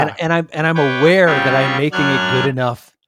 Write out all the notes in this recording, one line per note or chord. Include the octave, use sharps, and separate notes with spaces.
B4 C#5 G5 D6
C#3 G3 C4 F4 G4 C#6
F#2 F#3 D4 F6 F#6 G#6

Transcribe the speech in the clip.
And, and I'm and I'm aware that I'm making a good enough